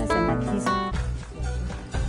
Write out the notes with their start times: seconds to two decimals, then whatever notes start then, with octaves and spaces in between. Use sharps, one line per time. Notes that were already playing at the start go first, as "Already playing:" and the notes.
Already playing: D4
0.09 A3 E4
0.28 B2
0.47 B2
0.66 G3 F#4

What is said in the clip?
Ese machismo